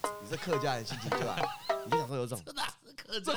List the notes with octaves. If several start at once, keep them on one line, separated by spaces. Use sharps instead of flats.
G#3
G#3
B3 G4
G5 G#5
G3 D#5 E5
A#4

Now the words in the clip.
你是客家人心情就来，你就想说有种，真的是客